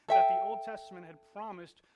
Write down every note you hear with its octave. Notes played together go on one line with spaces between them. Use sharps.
A4 E5 G5